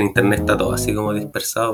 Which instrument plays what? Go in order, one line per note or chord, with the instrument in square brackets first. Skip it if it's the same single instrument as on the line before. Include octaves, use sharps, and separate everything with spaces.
[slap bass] A#2
[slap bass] E2 E3 A#3 [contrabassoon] G#2
[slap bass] A1 B3
[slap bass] G#1 [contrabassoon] B2
[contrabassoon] G#2 [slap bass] D3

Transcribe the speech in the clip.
en internet está todo así como dispersado,